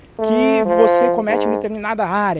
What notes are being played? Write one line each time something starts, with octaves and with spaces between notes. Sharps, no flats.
A3
F3
G#2